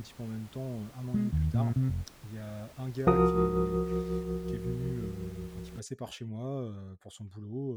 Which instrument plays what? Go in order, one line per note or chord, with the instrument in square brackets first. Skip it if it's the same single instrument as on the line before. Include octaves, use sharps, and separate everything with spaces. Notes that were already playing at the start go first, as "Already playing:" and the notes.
[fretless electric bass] G#3
D#2
A#2
C3
F1
[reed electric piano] C2 F3 F#4 A#4 D#6